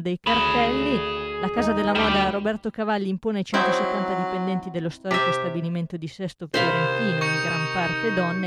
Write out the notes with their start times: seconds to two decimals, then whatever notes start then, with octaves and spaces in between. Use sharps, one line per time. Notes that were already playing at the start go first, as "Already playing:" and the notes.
0.27 D2 G#4 B5
1.55 D#2 D#4
1.95 D2 G3 G4
3.54 F#3 C4 D#4 E4
5.11 C3 G4 E5
6.54 C3 D#3 C5 F5 B5 C6
7.21 D#4 C#6 G6 C#7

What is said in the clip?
dei cartelli. La casa della moda Roberto Cavalli impone ai 170 dipendenti dello storico stabilimento di Sesto Fiorentino, in gran parte donne,